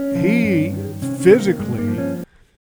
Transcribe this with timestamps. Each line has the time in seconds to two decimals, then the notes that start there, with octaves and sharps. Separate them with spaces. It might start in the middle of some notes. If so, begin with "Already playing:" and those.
Already playing: C#4
0.15 F3
0.44 G2
0.73 D#3
1.02 C3 C#4
1.20 C#4
1.31 D#3 C4
1.40 A#3
1.58 G2 G#3
1.78 A#3
1.88 F3
1.98 C#4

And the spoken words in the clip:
He physically,